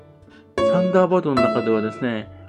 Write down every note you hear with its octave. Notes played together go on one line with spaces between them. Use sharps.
C#5
E5